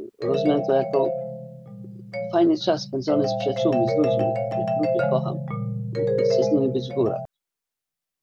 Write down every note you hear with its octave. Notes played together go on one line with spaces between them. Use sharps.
C3 E3 G3 A#4 C#5
C5 E5
C#5 F5
E5 G5
C#3 E3 G#3 E5 G5
C#5 F5
C5 E5
C#5 F5
C3 E3 G#3
A#2 G3
A#2 F3 G#3 C#5 F5
C#3 G3
A#2 G3 C5 E5
E5 G5
C#5 F5
C3 E3 G#3 C5 E5
E5 G5
A#4 C#5
A#2 G#3 C5 E5
E5 G5
C#5 F5
C3 F3 G#3 E5 G5
E5 G5
C5 E5
C#3 E3 G#3 C#5 F5
A#2 G3
C#3 G3 A#4 C#5
G#4 C5
A#4 C#5
C5 E5
C3 E3 G#3
C3 F3 G#3 C#5 F5
E5 G5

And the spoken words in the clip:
rozumiem to jako fajny czas spędzony z przyjaciółmi, z ludźmi, których lubię, kocham i, i chcę z nimi być w górach.